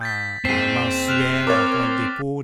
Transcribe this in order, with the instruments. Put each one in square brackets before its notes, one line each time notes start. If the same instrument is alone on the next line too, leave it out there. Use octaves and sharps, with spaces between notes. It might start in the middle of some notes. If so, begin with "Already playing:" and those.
[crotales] G6 A6 B6
[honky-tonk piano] F#1 C7 [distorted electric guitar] C4 [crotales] B6 D#7
[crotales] F6 F#6 F7
[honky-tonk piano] A#4 C#5 [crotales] D6 A6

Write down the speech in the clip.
en, mensuel, en point de dépôt.